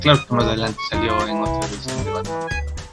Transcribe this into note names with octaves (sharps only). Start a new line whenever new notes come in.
D#6
G#3
D3
C#6
D#4
F4
E3
C3
A4
E3
G#5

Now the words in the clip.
Claro que más adelante salió en otra edición de Batman